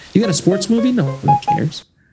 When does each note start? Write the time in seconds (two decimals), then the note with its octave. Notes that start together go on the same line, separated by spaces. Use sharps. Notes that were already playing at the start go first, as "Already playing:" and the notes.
0.23 C#5
0.51 D#5
0.78 C#5
1.07 C5
1.28 G#5
1.48 G#5